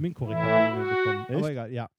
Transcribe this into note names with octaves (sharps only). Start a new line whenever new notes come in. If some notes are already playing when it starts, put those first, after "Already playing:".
A2 E3 E4
F#4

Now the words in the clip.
Minkorrekt hat eine E-Mail bekommen. Echt? Aber egal, ja.